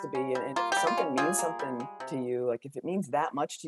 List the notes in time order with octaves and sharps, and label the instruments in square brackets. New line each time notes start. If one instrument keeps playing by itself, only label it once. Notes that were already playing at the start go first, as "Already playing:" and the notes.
Already playing: [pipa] G3
C#4
G3
A#3 F4
G3 G4
F4
C#4
G3 F4 G#4
A#3
G3
G#3
C3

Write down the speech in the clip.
to be. And, and if something means something to you, like if it means that much to